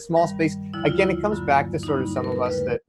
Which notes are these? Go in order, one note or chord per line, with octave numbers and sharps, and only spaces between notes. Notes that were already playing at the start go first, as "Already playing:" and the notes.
Already playing: A#4
G2 D#3 G3
D#2 D3 F3 E4
F4
E4
G2 D3 F#3 A#3
D#4
G2 D3 G3 A#3 E4
A#4
B4
A#4
D#2 C#3 E3 A3 B4